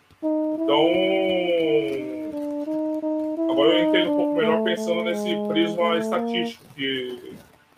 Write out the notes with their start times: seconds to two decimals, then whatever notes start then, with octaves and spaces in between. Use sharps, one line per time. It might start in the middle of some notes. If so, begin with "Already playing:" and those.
0.23 D#4
0.58 E4
1.62 E4
1.97 D#4
2.33 D4
2.67 D#4
3.02 D#4
3.37 E4
3.71 D#4
4.06 D4
4.41 A3
4.77 A3
5.11 G#3
5.81 A3
6.15 A#3